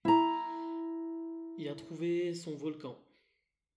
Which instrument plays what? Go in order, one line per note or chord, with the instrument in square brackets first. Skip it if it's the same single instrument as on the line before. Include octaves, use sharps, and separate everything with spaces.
[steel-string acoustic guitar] E4 A#5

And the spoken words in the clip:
Il a trouvé son volcan